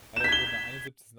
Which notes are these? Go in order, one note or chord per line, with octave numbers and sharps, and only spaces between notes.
G6 G#6 B6 E7 G7